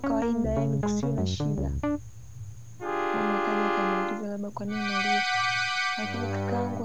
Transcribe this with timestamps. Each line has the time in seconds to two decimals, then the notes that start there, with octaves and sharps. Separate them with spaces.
0.04 C#4
0.22 A#3
0.44 C2
0.57 C#3
0.83 G#3
1.03 C#3
1.18 F#2
1.40 D3
1.58 C#2
1.83 D4
2.83 D4 F4 G4 G#4
4.67 F#5 D6 G6 B6 C#7 D#7
6.00 G2